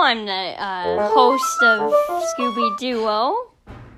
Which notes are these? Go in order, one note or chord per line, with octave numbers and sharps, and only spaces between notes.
F2
G#3
A4
C6
E6
F6
D3
D5
F4
E5
C#6
D6